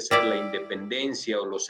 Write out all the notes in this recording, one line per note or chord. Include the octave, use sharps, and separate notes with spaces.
G3 E4 D5